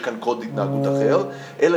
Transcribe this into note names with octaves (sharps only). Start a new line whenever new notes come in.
C#3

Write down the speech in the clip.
כאן קוד התנהגות אחר, אלא